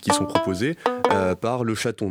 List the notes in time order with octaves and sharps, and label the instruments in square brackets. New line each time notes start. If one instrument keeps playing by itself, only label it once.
[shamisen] D4
E4
B3
B3
A3